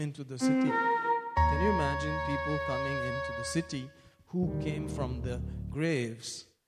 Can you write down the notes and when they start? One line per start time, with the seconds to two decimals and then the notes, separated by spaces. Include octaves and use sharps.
0.41 C4
0.71 A#4
1.37 D#2 C#5 A#5
4.43 D2 A#2 D#3 G3
5.24 D1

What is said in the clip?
into the city. Can you imagine people coming into the city who came from the graves